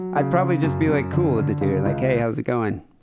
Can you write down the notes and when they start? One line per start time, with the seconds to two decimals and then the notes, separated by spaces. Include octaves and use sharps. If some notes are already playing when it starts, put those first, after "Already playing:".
Already playing: F#3
0.16 C#3
0.39 C#3
0.63 F#2
0.89 F#2
1.13 D3
1.37 D3
1.61 C#3
1.86 C#2